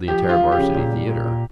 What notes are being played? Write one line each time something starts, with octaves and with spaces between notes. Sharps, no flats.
F3 G4
F3
F4
F3
G4
C#3
A#2
G3
A#2
A#2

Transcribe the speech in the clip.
the entire varsity theater,